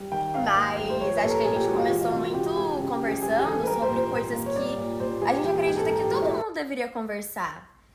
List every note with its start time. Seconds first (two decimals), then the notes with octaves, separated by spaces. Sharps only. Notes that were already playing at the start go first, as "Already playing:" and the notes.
Already playing: G3
0.12 D#3 G5
0.35 G#2 F5
0.56 A#3
0.79 G3
0.90 C5
1.01 F3 C#5
1.16 B4
1.23 A#2 A4
1.30 A#4
1.45 A#2 G#4
1.56 G4
1.68 G#3 F#4
1.78 F4
1.90 E3 F#4
2.01 F4
2.11 C3 F4
2.23 F#4
2.34 C3 G4
2.56 G#3 G#4
2.78 C#3 G4
2.93 G4
3.01 F#2
3.08 G#4
3.22 G#3 G#4
3.39 G#4
3.44 E3 A4
3.63 B4
3.67 G3 A#4
3.82 C5
3.89 A#2
3.96 C5
4.11 A#2 C5
4.33 A#3
4.46 C#5
4.55 G3 D5
4.78 A#2
5.00 A#2 C5
5.22 A#3 G#4
5.33 G4
5.44 E3 G4
5.55 G#4
5.66 G#2 G#4
5.78 A4
5.89 G#2 A#4
6.00 G4
6.11 G#3 F#4
6.22 E4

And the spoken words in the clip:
Mas acho que a gente começou muito conversando sobre coisas que a gente acredita que todo mundo deveria conversar.